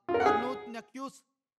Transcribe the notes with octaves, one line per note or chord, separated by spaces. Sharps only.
F4
A#4
F#5
G#4